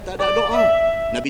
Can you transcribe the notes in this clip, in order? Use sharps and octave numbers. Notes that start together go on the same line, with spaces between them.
D5
E5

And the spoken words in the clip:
tak ada doa? Nabi